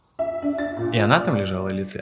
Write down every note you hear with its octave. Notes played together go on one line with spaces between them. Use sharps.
E5
D4
A6
A#2
D5